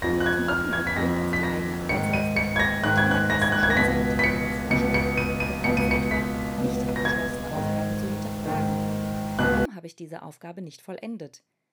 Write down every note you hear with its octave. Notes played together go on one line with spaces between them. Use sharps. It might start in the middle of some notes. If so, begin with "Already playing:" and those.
F2 F3 A#6
F#6
G#6
F6
G#6
B6
F2 F3 A#6
B6
A#6
G#2 D#3 C#7
D#7
C#7
G#6
A#6
G#2 D#3 F#6
G#6
F#6
A#6
G#6
F#6
G#6
A#6
C#2 B2 B6
B6
C#7
C#2 B2 C#7
C#7
D#7
D#7
C#2 B2 C#7
D#7
C#7
B6
C#2 B2
A#6
G#6
G#2 D#3
G#2 D#3
C#2 B2 F#6